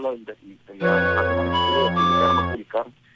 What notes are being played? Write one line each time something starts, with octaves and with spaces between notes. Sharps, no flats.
F2 B4 C#5 G#6
B5
D6